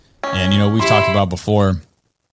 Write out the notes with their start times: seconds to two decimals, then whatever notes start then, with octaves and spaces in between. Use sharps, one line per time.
0.23 C#4
0.80 E4 G4 E5 C6